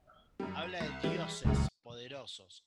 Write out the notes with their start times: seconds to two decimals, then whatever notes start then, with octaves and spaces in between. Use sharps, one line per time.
0.40 F#2 G3
0.63 D#7
0.81 C2
1.03 E3 G3 G#3
1.45 D#1 C#2 F#2 A2 G#3